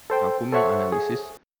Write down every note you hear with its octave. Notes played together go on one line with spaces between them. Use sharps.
A4 C5 G5
A4 C5 C#5 E5 F#5 C#6
G#4